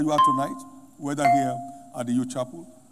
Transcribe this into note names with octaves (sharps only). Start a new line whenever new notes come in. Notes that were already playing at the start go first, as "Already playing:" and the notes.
C6
F5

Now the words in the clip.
you are tonight, whether here at the youth chapel